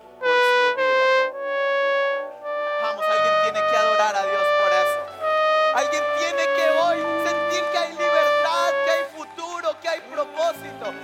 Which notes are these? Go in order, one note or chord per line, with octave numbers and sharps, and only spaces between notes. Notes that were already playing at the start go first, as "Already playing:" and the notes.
B4
C5
C#5
D5
D#5
D#5
D5
D#5
D5
C#5
D5
D5
C#5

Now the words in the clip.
por su vida. Vamos, alguien tiene que adorar a Dios por eso. Alguien tiene que hoy sentir que hay libertad, que hay futuro, que hay propósito.